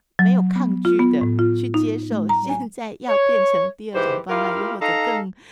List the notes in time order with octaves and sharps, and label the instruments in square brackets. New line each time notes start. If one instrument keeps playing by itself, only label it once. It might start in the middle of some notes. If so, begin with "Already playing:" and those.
[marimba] F#3
B3
F4
B3
A2
F4
D#4
A#5
G#5
[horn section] C#5
G#2 E3 G4 C5
E4 F4 G4 A#4 F5
D#4 A4 F5 A#5